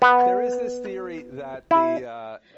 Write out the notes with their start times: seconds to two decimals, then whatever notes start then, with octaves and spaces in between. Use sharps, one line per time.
0.02 B3
1.71 E4